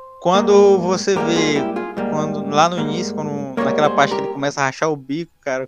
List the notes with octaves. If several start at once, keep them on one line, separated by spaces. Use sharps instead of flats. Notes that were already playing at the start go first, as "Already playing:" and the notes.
Already playing: C5
G#2 G3 A#3
G#2 G3 A#3 G4 A#4
F4 G#4
E4 G4
F4 G#4
G#2 G3 A#3
G#2 G3 A#3
G#2 G3 A#3 A#4 C#5
G#4 C5
G4 A#4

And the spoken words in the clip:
quando você vê, quando lá no início, quando naquela parte que ele começa a rachar o bico, cara,